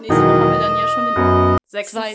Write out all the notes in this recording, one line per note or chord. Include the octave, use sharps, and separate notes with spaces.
E1 E2 D#3 F#3 D#5
F#2 F#3 B3